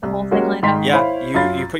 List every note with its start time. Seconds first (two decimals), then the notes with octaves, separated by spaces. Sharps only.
0.03 C2
0.31 F#3 G#3 A#3 C#4 F#4 G4
0.63 G#2 D#3 G5 C6 B6
0.93 E4 C5 C#5 F5 B5
1.34 F#2 F4 B5 A6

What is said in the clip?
the whole thing light up Yeah, you you put